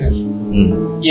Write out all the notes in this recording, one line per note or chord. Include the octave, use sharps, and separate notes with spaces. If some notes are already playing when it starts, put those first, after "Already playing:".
Already playing: G#3
G#2
D4
G#2
A3
E3
E3